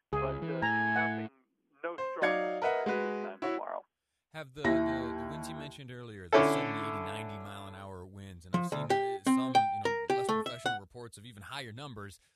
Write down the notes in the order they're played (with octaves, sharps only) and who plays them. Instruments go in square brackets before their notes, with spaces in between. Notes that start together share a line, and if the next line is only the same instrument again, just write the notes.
[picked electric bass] C#2 [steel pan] G#4
[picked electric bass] E3
[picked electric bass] A2 [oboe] G#5 [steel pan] A#5
[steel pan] F#5
[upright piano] C5
F#3 D#4 D5 F5 G#6 C#7
A#4 B4 D#5 E5 F#5
G#3 F#4 B4
E4 F#4 C#5
[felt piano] D#2 E4 A#6
[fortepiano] D3 C#4 E4 A4
[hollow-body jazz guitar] F3
D2
G4
C4
G5
A#4
G4
A3
E5
F#5